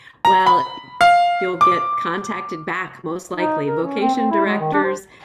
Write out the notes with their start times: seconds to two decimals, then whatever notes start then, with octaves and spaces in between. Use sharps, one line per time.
0.25 A#5
0.47 B5
1.01 F5
1.61 D6
3.37 D#4
3.67 A#4
3.82 C#4
4.00 C4
4.14 C4
4.31 E4
4.46 G#3
4.60 D#3
4.73 D4
4.84 C5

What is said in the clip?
Well, you'll get contacted back most likely. Vocation directors